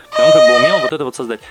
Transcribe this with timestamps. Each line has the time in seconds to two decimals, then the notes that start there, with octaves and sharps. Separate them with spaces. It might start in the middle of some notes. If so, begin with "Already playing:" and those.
0.13 D#5